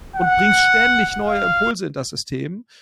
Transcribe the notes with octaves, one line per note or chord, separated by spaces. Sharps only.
F#5
F5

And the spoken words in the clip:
und bringst ständig neue Impulse in das System,